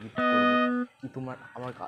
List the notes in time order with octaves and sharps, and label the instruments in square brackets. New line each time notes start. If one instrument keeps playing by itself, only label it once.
[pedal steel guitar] B3 [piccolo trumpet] D#5